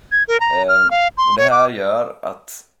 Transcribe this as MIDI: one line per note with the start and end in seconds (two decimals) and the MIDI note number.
0.12 0.23 92
0.28 0.40 70
0.40 0.63 82
0.68 0.90 89
0.91 1.08 77
1.18 1.36 84
1.38 1.48 73
1.51 1.64 86